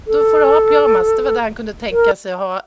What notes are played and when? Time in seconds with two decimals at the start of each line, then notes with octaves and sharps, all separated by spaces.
0.07 A4
1.91 A#4